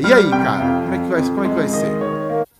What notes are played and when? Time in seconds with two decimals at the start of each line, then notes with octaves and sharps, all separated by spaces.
0.04 G3 F6
0.32 C3 G5
0.60 F2 F5
0.88 F2
1.17 F2
1.45 G#3
1.73 D#3 D#5
2.01 D#3 C#5
2.30 A#3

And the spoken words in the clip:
E aí, cara? Como é que vai, como é, que vai ser?